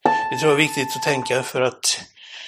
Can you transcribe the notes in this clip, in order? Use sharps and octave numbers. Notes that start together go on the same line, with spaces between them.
A5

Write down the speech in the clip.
Det tror jag är viktigt att tänka för att